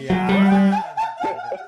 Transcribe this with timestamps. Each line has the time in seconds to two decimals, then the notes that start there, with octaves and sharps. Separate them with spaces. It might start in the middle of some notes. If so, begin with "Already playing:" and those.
0.10 F#3
0.29 G3
0.52 G3